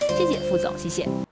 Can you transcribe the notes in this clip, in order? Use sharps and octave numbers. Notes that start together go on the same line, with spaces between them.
D5
D2 D3 G3 D4 F4 C5
C5
C3 E3 G3 C4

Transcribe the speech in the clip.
谢谢副总，谢谢。